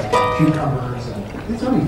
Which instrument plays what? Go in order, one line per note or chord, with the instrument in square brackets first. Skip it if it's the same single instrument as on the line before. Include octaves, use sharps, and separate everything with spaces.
[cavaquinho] B4 D#5 A#5 D6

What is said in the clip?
they have cucumbers, and it's really